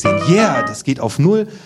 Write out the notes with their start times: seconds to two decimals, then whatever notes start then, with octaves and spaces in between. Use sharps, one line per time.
0.05 E3 D5
0.21 D#5
0.38 G#3 C#4 E5
0.55 D#5